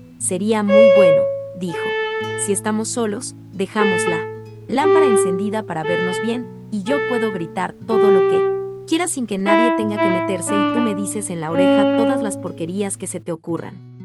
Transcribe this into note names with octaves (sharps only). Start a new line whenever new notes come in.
C#5
A4
A4
G4
A4
A4
G4
E4
E4
D4
C#4